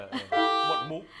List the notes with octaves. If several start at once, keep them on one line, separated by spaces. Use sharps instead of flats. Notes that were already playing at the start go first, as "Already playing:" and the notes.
E4 G4 A4 F5